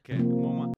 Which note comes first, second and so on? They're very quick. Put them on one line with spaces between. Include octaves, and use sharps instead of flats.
C3 F3 A#3